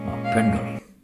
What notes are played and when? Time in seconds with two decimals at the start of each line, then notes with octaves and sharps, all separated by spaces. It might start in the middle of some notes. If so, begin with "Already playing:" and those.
Already playing: A#2 G#3 C#4
0.24 F5